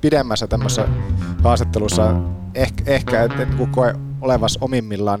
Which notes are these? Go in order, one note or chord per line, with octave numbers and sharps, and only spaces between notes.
D#3
B2
C3
B2
C3
B2
G2
F#2
F2
E2
E2
F2
F#2
G2
G#2
A2
B2
C3
C#3
C#3
D3
G#2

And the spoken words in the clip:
pidemmässä tämmössä haastattelussa ehkä, ehkä et niin kuin koe olevas omimmillaan,